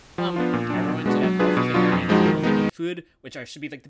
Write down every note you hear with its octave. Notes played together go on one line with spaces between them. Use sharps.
F3
B3 D4 F4
A#2
F#3 D4
B2
G#3 B3 D4 F#4
F#3
D4 F4 G#4 B4
B2
F#3 D4 F4
F2
F3 G#3 D#4 F#4
D#3
G#3 B3 D#4